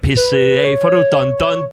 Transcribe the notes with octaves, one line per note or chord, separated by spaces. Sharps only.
B4
C#5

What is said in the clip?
pisse af, for du don, don,